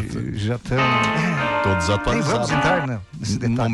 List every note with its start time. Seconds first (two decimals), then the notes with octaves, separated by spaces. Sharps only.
0.78 A3 G#4 A4 C5 D#5
1.37 D4 D#4 F4
2.48 C#3 B3 C#4 D4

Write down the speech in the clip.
já estão. É, Todos nem atualizados. vamos entrar né, nesse no detalhe.